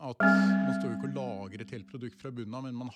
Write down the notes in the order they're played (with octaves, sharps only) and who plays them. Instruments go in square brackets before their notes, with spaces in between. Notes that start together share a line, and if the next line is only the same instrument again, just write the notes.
[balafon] G3 C4